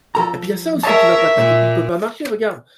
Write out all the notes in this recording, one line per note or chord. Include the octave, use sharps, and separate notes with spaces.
F3 A4 A#5
G#4 A#4 C#5 E5 A5
A#2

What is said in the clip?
Et puis il y a ça aussi qui va pas. Ta technique peut pas marcher, regarde.